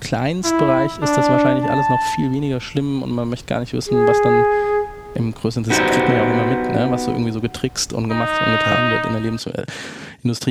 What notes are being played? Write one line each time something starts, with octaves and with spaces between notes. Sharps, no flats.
E4
D4
A5
G#4
B3 D#4 F#4 G4 C5
D#4